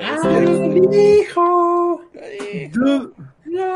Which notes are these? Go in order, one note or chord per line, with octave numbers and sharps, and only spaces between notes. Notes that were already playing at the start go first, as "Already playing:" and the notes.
D#3 G3 C4 G4 C5